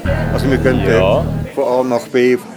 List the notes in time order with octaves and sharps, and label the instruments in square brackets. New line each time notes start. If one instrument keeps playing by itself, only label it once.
[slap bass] D#1 E2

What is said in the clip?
Also wir gehen Ja. von A nach B